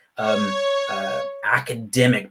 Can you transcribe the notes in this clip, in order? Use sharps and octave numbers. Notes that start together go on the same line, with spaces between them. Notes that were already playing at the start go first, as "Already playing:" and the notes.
C#5